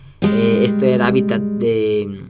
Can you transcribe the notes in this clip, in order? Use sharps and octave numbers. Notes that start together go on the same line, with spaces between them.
G3 G#3